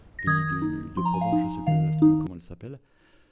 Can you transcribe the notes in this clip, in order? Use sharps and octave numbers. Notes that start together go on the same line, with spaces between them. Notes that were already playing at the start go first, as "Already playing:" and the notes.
A#6
D#3 D#6 G#6
D#4
F3 C6
A#5
G#5
F5 A#5
D#4
D#3 F5
D#4